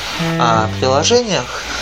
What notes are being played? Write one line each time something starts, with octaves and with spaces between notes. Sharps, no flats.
E3
G2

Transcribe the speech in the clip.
а, приложениях